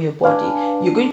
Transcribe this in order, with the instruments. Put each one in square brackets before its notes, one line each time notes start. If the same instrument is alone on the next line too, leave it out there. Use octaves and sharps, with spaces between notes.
[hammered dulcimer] D4 D6 [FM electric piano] B4 F5 G#5